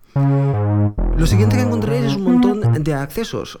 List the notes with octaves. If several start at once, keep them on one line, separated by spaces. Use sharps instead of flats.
C#3
G#2
E1
G#2
C#3
B3
A#2